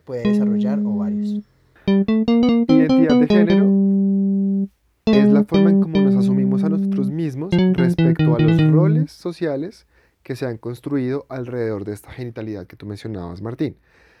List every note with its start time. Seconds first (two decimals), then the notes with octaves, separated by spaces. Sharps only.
0.25 G#3
1.88 G3
2.08 A3
2.28 A#3
2.43 B3
2.49 A#3
2.69 C4
2.89 C4
3.10 B3
3.30 G#3
3.50 G3
5.07 A3
5.13 G#3
5.54 G3
5.95 G3
7.52 F3
7.59 F#3
7.78 F3
7.99 E3
8.19 D#3
8.39 D#3
8.48 E3
8.59 D#3